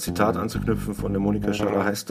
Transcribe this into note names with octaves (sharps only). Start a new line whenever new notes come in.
F2
G1
G#1
G#2
G#2